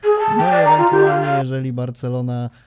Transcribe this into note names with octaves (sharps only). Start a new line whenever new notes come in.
G#4
A5
G5
D5
A#5
F4
G4
F5
F5